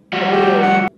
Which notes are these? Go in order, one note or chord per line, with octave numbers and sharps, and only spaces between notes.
F3 G3 F#4
G4
F#5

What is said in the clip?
para ureia.